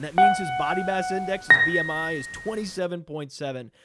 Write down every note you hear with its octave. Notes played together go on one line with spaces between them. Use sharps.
F#5
A#6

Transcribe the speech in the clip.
That means his body mass index, his BMI, is 27.7.